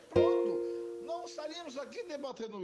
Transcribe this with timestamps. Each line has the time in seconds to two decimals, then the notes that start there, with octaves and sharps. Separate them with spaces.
0.16 F4 A#4 C5